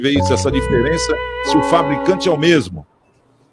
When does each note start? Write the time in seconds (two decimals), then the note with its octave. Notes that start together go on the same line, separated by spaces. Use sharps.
0.16 F#2 C#5 A5
0.51 B1 A4 B4
1.47 C#4 G#4 C#5 A5